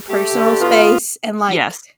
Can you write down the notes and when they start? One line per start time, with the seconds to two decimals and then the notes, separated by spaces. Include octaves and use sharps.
0.09 A3 G4
0.35 D3
0.60 B3 F4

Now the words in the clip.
personal space and like yes.